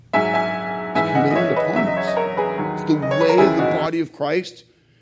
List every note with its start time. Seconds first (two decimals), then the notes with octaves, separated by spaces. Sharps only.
0.13 G#2 F#3 E5 G#5
0.34 E5 G#5
0.95 G#2 E3 E5 G#5
1.15 D#5 F#5
1.30 D#5
1.35 C#5 E5
1.56 B4 D#5
1.76 E2 C#3 F#3 E5
1.87 D#5
1.97 C#5 E5
2.07 D#5
2.17 A#4 C#5
2.37 G#4 B4
2.58 D#2 D#3 F#3
3.02 D#5
3.11 C#5
3.21 B4
3.29 A#4
3.38 D#2 C#3 E3 E4 G#4
3.59 D#4 F#4